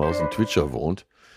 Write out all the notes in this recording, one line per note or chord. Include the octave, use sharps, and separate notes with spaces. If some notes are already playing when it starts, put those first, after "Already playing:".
C5
D4
B4